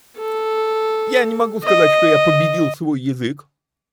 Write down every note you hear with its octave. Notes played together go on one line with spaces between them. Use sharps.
A4
D#5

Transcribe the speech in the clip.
я не могу сказать, что я победил свой язык,